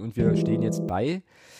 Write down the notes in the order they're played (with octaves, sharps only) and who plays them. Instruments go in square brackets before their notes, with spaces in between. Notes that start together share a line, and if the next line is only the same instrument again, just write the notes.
[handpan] E3 F3 G3 G#3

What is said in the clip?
Und wir stehen jetzt bei